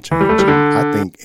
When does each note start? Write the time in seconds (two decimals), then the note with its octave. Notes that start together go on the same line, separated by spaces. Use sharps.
0.11 E3
0.21 G3
0.29 A3
0.39 G3
0.48 D3